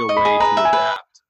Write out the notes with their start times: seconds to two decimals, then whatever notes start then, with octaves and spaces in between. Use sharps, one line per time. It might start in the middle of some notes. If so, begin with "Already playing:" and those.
Already playing: C#6
0.09 D#5
0.17 B5
0.25 G#4
0.40 B4 A#5
0.57 E5
0.65 G#5
0.73 B4